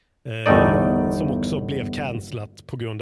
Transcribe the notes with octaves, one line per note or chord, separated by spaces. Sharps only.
G1 E2 D#3 A3 D#4 D5